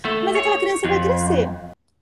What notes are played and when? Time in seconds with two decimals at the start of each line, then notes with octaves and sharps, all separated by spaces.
0.05 A3
0.35 C#5
0.84 F2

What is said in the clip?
Mas aquela criança vai crescer.